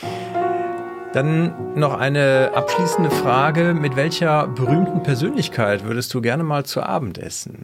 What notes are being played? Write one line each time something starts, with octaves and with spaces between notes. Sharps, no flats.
A#1 A#2 F#3 F4
F4
F#4
B1 B2 F#3
G#4
D5
B4
A#4
G#4
D2 D3 F#3 F#4
F1 D#2 D#3 F#3 F4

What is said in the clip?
Dann noch eine abschließende Frage. Mit welcher berühmten Persönlichkeit würdest du gerne mal zu Abend essen?